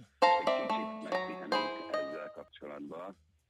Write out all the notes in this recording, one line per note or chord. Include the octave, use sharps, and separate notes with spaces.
A4 C5 F5 A5 A#5
C4 D5 E5
A3
F#3 A#5
E4 G#4 C5
D#5